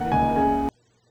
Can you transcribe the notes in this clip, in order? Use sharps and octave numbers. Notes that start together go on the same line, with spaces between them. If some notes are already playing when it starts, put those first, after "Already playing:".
Already playing: A#3 F#5
C#2 G#5
C#3 G#5